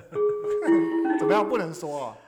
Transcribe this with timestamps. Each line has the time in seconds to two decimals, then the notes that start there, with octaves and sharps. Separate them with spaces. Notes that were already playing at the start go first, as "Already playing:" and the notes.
0.15 G#4
0.44 G#4
0.67 E4
0.72 G4
0.91 E4
1.05 C#4
1.10 D#4
1.21 G#4
1.29 G4